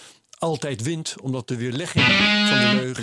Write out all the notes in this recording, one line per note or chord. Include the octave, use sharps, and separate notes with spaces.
B2
G3
G#3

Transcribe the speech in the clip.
altijd wint, omdat de weerlegging van de leugen...